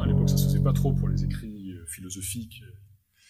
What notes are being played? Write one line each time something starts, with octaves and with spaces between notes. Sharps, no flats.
F#1 C#3